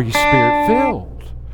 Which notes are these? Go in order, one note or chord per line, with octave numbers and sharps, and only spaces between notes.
D4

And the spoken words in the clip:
you spirit filled?